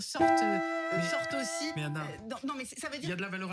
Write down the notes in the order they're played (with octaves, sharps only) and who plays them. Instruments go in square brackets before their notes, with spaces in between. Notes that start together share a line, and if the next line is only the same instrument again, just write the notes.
[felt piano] E4 G5 [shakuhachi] E5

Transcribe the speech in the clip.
sortent, euh, Mais- sortent aussi. mais Anna, euh, dans- non, mais ça veut Il dire y a de la valeur